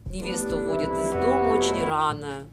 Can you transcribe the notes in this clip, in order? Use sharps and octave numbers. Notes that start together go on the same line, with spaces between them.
A2 G3 B3 D4
C3 E3 G3 E4
C3 G3 B3 F#4
B2 F#3 A3 E4